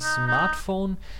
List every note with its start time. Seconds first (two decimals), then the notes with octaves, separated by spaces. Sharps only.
0.02 D#4
0.27 D#4